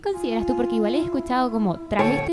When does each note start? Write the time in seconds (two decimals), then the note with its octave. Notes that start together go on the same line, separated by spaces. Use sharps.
0.14 F4 G#5
0.86 E4
1.99 D3 A4 C#5 G5 A5